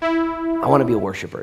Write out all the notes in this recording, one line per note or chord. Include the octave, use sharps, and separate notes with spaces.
E4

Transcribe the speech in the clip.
I want to be a worshiper.